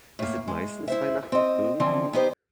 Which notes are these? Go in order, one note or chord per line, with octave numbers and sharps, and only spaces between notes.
A2 A#3
G#3
E4 C5 E5
C4 D#5
D3 E3 F3 C4
B3 D#4 G4 C5